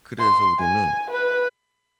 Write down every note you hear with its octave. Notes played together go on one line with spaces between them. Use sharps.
C6
G#5
B4